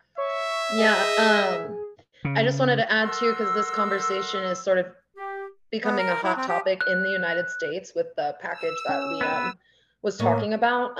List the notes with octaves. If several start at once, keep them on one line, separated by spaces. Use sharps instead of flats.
C#5 E5 C#6
G#4 D#5
C#3
A4 A#4 F#5 C6 E6
G4
B3
A#4
E4
C4
G4
F#6
E6
C#4
B3 B4
A2 A#3 C#5 D#5